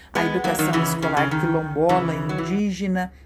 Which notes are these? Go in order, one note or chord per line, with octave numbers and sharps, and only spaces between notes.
G#3 B3
F#3 A#3
D#3 F#3
C#3 E3
C#3
C#3
D#3
C#3 E3
F#3
E3